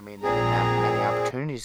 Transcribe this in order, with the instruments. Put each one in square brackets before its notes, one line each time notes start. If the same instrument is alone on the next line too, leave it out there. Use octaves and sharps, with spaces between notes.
[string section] A#1 A#5 [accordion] A#2 C4 G#4